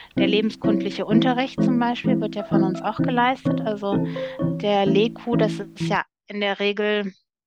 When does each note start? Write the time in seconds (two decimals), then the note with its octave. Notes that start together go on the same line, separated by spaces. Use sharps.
0.17 C#3 F#3 C4 E4
0.64 C#3 F#3 C4 E4 C#5
1.11 E3 G#3 C4 E4
1.58 E3 G#3 C4 E4 C#5
2.04 E3 G#3 C4 E4
2.39 E5
2.51 E3 G#3 C4 E4 D#5
2.75 E5
2.99 C#3 E3 C4 D#4
3.45 C#3 E3 C4 D#4 C#5
3.92 C#3 E3 C4 D#4 A4
4.16 C5
4.39 C#3 E3 C4 D#4 C#5
4.86 E3 A3 C#4 E4
5.33 E3 A3 C#4 E4
5.80 E3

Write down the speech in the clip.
der lebenskundliche Unterricht zum Beispiel, wird ja von uns auch geleistet. Also der LEKU, das ist ja in der Regel,